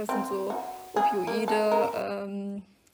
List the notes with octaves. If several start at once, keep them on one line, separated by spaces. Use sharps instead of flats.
C4
F#4
G#4
A#3
A4
A#4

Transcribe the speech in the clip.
Das sind so Opioide, ähm,